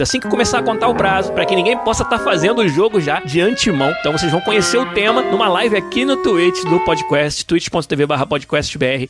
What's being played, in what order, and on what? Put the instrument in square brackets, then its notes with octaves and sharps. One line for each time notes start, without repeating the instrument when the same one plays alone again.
[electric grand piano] G6
G#3
G#4
C3
A4
D#2
E2
[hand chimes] G4 A4 C#5 D#5
A#4 C5 F5 A#5 B5
B3 G5 G#5 B5 D#6
C#6 F6 F#6
A3 C#4 G4 C5 D#5 G#6
A#5
[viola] F#4
C#5
E5 F5
G5
F3
[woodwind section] G3 D#4 F4 [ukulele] G4 E5 [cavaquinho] F5
[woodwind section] F#4
[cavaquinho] A4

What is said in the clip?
Assim que começar a contar o prazo, para que ninguém possa estar tá fazendo o jogo já de antemão. Então vocês vão conhecer o tema numa live aqui no Twitch do podcast, twitch.tv/podcastbr.